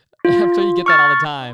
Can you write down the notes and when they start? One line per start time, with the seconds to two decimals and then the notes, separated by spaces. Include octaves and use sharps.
0.25 F4
0.86 C#6 F6 A6